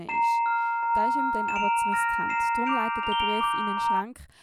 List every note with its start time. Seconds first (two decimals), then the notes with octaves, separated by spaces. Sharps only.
0.09 A#5 C7 E7
0.46 F6
0.83 A#5
1.19 F6
1.48 E7
1.56 A#5 D7 F7
1.92 F6 A#6 D7
2.29 A#5 C7 E7
2.66 D6 G6 D7 F7
3.03 A#5 F7
3.12 G7
3.20 D7 F7
3.41 D6 G6
3.77 A#5